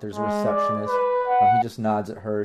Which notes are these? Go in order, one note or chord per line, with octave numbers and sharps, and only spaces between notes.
G#3
D5
B4
F#5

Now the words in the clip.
There's a receptionist. Um, he just nods at her.